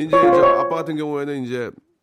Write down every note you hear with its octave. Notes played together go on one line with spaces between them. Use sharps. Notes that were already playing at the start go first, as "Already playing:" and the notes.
C#5
F4
C5
C#5